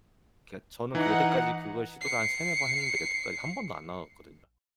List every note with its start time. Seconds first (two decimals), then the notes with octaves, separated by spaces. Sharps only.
0.95 E3 D#4 F#5
2.01 C7 C#7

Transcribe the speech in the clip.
걔 저는 그 여태까지 그걸 시도를 한 3-4번 했는데 여태까지 한 번도 안 나왔거든요.